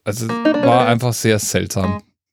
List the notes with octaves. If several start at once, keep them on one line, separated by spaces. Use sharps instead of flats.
A#3
D#4
D4
C#4
C4
B3
G#3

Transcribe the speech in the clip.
Also war einfach sehr seltsam.